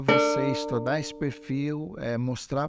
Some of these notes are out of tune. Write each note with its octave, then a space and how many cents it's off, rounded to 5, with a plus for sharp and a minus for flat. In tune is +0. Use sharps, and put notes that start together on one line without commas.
D4 +10 A#4 -40